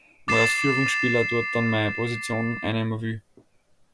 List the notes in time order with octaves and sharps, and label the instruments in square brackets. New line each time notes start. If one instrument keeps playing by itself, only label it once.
[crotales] D6 A6 C7 E7